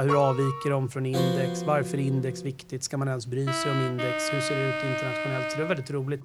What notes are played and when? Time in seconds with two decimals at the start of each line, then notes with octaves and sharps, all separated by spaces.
0.09 A#4 C#6 E6
1.14 F3 B3 F#4 C5
3.47 E4
3.99 D#4